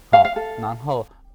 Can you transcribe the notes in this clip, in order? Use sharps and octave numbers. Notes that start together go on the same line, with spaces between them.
F5
F5
A4